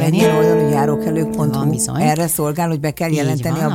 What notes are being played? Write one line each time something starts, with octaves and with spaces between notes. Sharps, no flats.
D2 A3 E4 D#5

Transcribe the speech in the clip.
Van egy ilyen oldal, hogy járókelők.hu, erre szolgál, hogy be kell jelenteni Így van, a